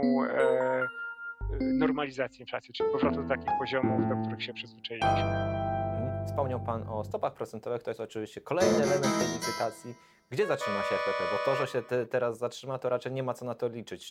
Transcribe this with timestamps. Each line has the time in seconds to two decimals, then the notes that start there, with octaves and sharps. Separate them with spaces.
0.03 B3
0.40 A#4
0.61 A#5
0.81 F6
1.41 G1
1.60 C4
2.80 A4
3.02 E2
3.48 G#5
3.83 A2
3.98 A2
5.02 G1 E3 D#5 E5 G5
8.60 A#1 F2 A2 D3 G#3 A5
8.83 F3 F#3 C4
9.03 D#3 E3 G#3 C4 D#4 E4
9.19 E2 A#4 A#5
9.42 B4 C5 E5
10.41 C#5
10.60 B4 D5 D#5 C#6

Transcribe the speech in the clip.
e, normalizacji inflacji, czyli powrotu do takich poziomów, do których się przyzwyczailiśmy. Mhm. Wspomniał Pan o stopach procentowych, to jest oczywiście kolejny element tej licytacji. Gdzie zatrzyma się RPP? Bo to, że się te, teraz zatrzyma, to raczej nie ma co na to liczyć.